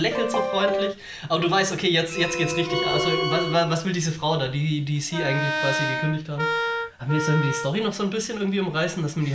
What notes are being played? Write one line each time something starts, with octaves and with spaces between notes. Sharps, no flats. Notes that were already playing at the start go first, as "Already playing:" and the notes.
A#3 C5 D5
C5 G5 C6
G4
F4 B4 E6 D#7
F#4 C#6 F#6
D#4
A#4
A#4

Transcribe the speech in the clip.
lächelt so freundlich, aber du weißt, okay, jetzt, jetzt geht's richtig. Also, was, was was will diese Frau da, die, die sie eigentlich quasi gekündigt haben? Haben wir jetzt irgendwie die Story noch so ein bisschen irgendwie umreißen, dass man die